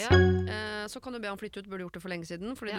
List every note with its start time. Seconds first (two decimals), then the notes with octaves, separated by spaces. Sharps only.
0.11 F#2 F#4 G#6